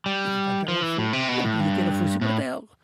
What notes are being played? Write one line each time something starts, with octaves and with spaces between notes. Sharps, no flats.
G3
F3
E3
A2
C3
B2
A2
G2
A2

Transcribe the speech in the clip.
E, portanto, era um absurdo. Não podia ter a foice e o martelo.